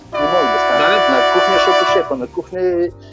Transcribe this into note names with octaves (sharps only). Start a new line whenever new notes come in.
E4 F#4 D5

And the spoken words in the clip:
не мога да стана Да, на кухня, защото шефа на кухня е,